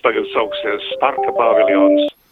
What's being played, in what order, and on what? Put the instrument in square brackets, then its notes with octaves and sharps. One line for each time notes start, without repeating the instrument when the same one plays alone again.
[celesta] G4
D5
G4
C5
G4 G5
D5
C5
E5
D4 D5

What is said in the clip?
tagad sauksies Parka paviljons.